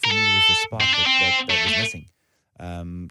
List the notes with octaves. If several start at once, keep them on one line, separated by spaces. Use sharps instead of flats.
A#4
A4
C4
D4
C4
A3
A3